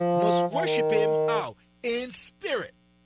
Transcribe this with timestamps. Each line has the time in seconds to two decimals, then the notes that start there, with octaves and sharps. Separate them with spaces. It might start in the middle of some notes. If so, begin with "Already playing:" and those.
Already playing: F3
0.51 E3
0.62 D#3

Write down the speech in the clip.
must worship him how? In spirit.